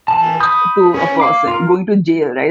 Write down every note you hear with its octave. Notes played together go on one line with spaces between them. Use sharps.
E3 A5
B5 D#6 G6
C#4
F5 D6
F4 A#4